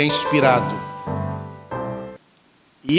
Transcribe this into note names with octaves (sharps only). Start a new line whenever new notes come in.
B4 D5
A4 C5
G1 G2 D3 A3 C4 G4 B4
G2 D3 A3 C4
C2 C3 G3 C4 A4 C5